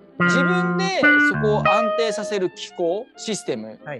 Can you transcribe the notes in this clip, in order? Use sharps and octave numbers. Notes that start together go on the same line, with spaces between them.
F3
D4
D2
D#5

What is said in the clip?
自分でそこを安定させる機構システムはい。